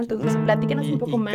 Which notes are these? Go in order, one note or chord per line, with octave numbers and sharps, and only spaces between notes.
D#3 A3